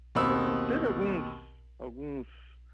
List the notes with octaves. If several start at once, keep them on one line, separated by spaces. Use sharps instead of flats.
D#2 B2 B3 C4 B5 E6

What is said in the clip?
Teve alguns alguns